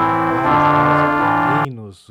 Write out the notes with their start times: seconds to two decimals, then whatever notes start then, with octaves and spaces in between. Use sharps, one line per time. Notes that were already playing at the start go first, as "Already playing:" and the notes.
Already playing: A2 E3 C4 E4
0.44 F2 D3 D4 F4
1.18 A2 E3